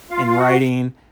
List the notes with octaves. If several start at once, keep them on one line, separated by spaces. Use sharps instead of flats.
F4 F5
F5
F#4 F#5